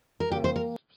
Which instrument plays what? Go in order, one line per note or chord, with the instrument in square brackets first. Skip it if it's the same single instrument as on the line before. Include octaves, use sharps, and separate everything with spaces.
[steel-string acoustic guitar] A#4
[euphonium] A#3 [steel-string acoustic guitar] G4
[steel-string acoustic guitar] C5
A#4